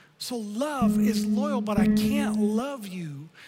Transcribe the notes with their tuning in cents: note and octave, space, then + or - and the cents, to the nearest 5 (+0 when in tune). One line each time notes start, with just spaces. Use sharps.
G#3 +15
G#3 +45